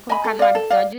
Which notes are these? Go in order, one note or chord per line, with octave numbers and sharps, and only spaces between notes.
D#5 G#5 B5
A4
D5 F5
A4
D5 F5